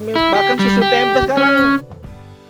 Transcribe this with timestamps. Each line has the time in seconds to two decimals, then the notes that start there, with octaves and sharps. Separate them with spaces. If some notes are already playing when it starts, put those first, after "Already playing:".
0.16 E4
0.35 G4
0.59 G3
0.82 G4
1.37 C#4